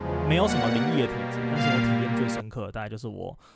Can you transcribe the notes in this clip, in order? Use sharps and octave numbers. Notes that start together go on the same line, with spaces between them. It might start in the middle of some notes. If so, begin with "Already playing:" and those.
Already playing: E2 C#3 F3 G#3
B2 G3 A#3 F#5
A#2 G3 A#3 F5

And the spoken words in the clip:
没有什么灵异的体质，但是我体验最深刻的大概就是我